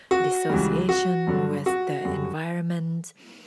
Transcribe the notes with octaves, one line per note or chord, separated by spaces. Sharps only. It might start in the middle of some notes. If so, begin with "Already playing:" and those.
F#4
C#2 C#3 E3 G3
F#4
G2 D3 F#3
F#4
F#2 D3 G3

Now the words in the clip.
dissociation with the environment,